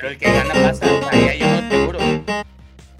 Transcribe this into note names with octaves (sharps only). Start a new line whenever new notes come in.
C2 A#2 G#3 D#5
C#5
C#5
C#2 C3 G3 A#4
F2 C#3 G#3 G#4
C#4
C2 A#2 F3 G#3 C4
D#2 D#3 G3 A#3
C#2 C#3 G#3
D#2 D#3 G3
G#3